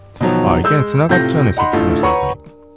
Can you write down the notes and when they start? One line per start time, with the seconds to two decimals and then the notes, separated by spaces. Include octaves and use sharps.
0.21 B2 D#3 F3 F#3
0.64 G#3 E6 G6
1.09 A2 C3 F4 G6 A#6
1.57 D#4 F#5 B5 C6
1.73 A1 D3 A3 E4 F4
2.03 B4 C#5 F#5 A#5 C#6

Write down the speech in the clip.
あ、いきなり繋がっちゃうね、さっき話したとこに。